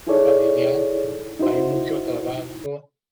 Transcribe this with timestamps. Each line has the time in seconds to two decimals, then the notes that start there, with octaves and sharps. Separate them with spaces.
0.07 D#4 E4 G#4 A4 C#5 D5
1.39 D#4 E4 F#4 C5